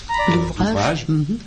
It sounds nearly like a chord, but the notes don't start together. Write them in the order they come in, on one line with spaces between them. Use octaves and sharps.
A#5 B5 D5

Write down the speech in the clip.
d'ouvrages, mhm.